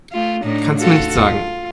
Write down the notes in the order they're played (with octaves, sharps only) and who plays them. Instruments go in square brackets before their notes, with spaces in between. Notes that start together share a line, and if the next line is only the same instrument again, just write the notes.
[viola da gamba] A3 F4
A2 D4 D#4
F4 F#4 A4
F4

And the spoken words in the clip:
kannst du mir nicht sagen,